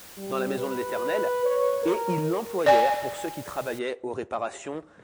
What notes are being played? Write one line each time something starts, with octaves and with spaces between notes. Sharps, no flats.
G3
B4
C#5
A#4
D5 G#5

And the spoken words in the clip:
dans la maison de l'Éternel, et ils l'employèrent pour ceux qui travaillaient aux réparations